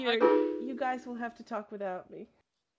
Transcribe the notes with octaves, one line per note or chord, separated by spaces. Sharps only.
D#4 F4 F#4 G#4 A4 B4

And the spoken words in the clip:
here. You guys will have to talk without me.